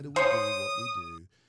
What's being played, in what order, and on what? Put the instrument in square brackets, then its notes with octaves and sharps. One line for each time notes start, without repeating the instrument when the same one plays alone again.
[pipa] C5 C#5 [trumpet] D#6